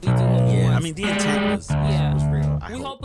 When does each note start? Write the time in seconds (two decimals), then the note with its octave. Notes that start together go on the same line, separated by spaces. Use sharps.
0.07 B1
1.04 G3 G#3
1.70 D2